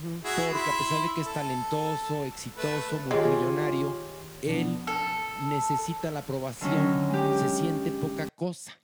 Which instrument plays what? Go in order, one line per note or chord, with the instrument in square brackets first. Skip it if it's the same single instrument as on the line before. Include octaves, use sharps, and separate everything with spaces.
[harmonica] E4 F#4 G#4
E4 B5 C6
A4
A3 B4
[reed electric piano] D#3 G#5 [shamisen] G#3 [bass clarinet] F4 [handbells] G4 C#5
[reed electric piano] B2 F3 D4 [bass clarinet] B3
[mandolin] A4
[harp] D3 D#3 F#3 C#4
G#3 G4